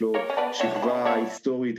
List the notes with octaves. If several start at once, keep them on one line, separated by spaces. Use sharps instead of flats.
A#3 A#4 C#5
C#4
B3 D4 B4 D5
D4 F#4 C#5 E5
D4
C#4 E4
B3 D4 C#5 E5